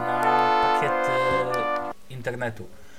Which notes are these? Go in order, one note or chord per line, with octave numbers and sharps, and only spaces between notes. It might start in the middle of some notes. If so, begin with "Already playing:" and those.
Already playing: B3 D4 F4
A4
C5
B3 D4 F4
D5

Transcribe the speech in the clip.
na pakiety internetu.